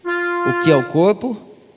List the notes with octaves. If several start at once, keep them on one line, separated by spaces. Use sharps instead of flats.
F4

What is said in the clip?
o que é o corpo